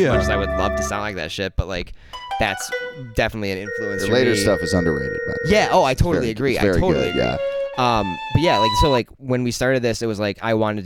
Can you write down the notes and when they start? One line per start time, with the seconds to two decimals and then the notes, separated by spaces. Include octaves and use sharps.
0.12 C#2 F#4 E5 D6 A6
2.13 B5
2.31 G5
2.47 F#5
2.60 F#6
2.72 B4
3.66 A#4 B4 A#6
6.92 F5
7.35 C#5
7.76 A5
8.47 B5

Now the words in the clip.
Yeah. much as I would love to sound like that shit, but like that's definitely an influence. the later me. stuff is underrated, by the way. Yeah. Oh, I totally very- agree. I totally good, agree. yeah. Um, but yeah, like so, like when we started this, it was like I wanted